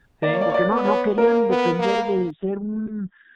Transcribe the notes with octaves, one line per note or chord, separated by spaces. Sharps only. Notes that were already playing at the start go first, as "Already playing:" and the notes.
A#3 D5
C#5
D5
C#5
D5
B3
C#5
A#3 A#4
B3
A#3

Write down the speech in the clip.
Sí. Porque no, no querían depender de ser un,